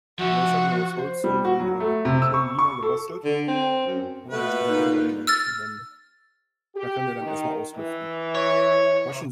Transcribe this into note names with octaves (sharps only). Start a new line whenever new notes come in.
F3 F#4 E5
C5
G3
F#4
F#3
A3
C3
E6
C#6
C#6
A4
D3
C4
F#2
B2 A3 A#3 F4 B4
A#2 D3 D#4
E6 F6 A6
G4
D#3
E3
C#5